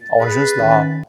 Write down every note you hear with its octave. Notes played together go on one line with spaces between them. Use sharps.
A6
G#4 B4
D#3 C#4